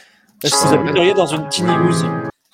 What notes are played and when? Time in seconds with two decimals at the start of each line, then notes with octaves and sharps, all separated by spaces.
0.51 C#4 G#4 B5
1.68 A2 C3 E3 G#3 G4 G#4